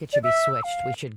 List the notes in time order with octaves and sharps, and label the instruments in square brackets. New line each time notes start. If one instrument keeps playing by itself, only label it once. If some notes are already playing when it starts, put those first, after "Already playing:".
[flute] D5
[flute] E5 [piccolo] E6
[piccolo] F5